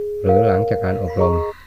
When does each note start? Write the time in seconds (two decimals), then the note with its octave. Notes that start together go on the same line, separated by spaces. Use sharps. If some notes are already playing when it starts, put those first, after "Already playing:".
Already playing: G#4
0.27 A#4 C#5 F5
1.19 G#4 D#5 A#5 C#6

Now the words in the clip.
หรือหลังจากการอบรม